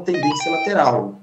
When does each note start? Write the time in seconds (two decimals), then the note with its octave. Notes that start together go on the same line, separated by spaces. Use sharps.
0.14 D#5
0.23 G#5
0.32 B5
0.40 G5